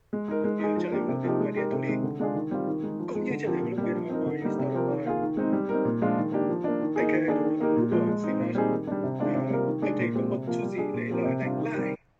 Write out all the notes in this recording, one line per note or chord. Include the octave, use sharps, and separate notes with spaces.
G#3
D#4 A#4
G#3
D#4 G#4
F3
A#3 D4 G4 A#4
C3
F3 A#3 D#4 G4
G#3
D#4 G4 A#4
C3
D#3 G#3 C4
D3
G#3 D4 F4 G#4
D#3
G3 C4 F4
D#3
G#3 D#4
F3
G#3 D#4 G#4
D3
F3 C4 G4 A#4
A#2
G3 A#3 D4
F3
C4 D#4 A#4
D3
G3 A#3 D#4
C3
F3 C4 G4 A#4
D#3
A#3 F4 G#4
D#3
G#3 C4 D#4
G3
C4 D#4 A#4
A#2
F3 G#3 D4 F4
D#3
A#3 D4 G4
F3
A#3 D4
D#3
A#3 D#4 G#4
D#3
A#3 D4 G#4
D#3
A#3 D#4 G4 A#4
A#2
F3 G#3
G#3
C4 D#4
A#2
G3 C4 D#4 G#4
D#3
G3 D4
C3
D#3 G#3 D4 F4
C3
G3 A#3 F4 A#4
D#3
G#3 D4 G#4
A#2
G#3 C4 G4
C3
F3 A#3 F4
G3
D4 G#4
A#2
F3 C4 G4 A#4
C3
G3 D4 F4
D#3
G3 C4 G4 A#4